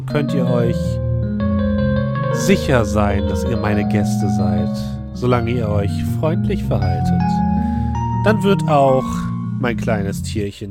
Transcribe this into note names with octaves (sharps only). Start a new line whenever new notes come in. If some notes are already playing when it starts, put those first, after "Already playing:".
Already playing: C3
A#3 D#5
F3 C#5
D#3 C5
D#2
A#2
A#2
G#3
F2 C#5
C2 C5
C3 C5
G#2 C#5
D#3 C#5
C5
A#4
A#3
C5
D#2
G#3
D#2
F2 A#4
C5
F#3 A#4
G#3 C#5
D#5
G#3 F5
F#5
A#2
A#2
G#3 F#5
G#2 D#5
C3 C#5
C#2
G#2
F#3
F2 F5
D#3
F#2
A#3
A#2
G#3
C2
C3
F#2 F#5
F3
G#3 G#5
D#2
A#3
A#2
A#2 A#5
F#3
D#3
D#3
G#2 C6
A#3 C#6
F3
A#2
G#3
C2
F3
C#3
F2